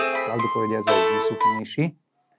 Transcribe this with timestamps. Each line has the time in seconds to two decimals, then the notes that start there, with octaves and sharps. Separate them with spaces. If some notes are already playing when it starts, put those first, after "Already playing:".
Already playing: A3 C4 G#4
0.15 B5
0.39 C6
0.87 A3 E4 A4
1.41 B5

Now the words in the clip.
pravdu povediať aj zmysluplnejší.